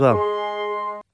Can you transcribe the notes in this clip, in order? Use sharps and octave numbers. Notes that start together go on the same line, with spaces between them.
G#3 G#4 C6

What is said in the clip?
well?